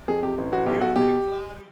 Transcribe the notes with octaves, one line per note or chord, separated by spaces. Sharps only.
F2 G#4
C3 G4
A1
A1 F#4
B1 G4
B1 F#4
B2 G4